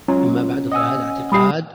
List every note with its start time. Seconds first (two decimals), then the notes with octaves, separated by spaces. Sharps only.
0.08 F#3 G#3 C#4 F4 A#5
0.72 D#5 F#5 G#5 D#6 E6
1.32 G3 G4 B5 D#6 C7